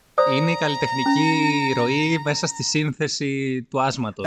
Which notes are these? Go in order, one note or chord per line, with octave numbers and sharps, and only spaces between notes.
C5 D5 A#5 D#6
C#4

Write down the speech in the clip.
Είναι η καλλιτεχνική ροή μέσα στη σύνθεση του άσματος.